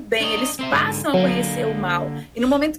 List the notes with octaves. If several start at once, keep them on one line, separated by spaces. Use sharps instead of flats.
D4 C#5 D#5
C4 C5 E5
G#2 D3
D3 F#3 A#3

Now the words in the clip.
bem, eles passam a conhecer o mal. E no momento